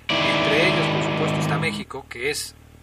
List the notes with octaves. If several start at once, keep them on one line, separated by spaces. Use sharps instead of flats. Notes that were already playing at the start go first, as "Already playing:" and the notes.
G#2 D#3 E4 D5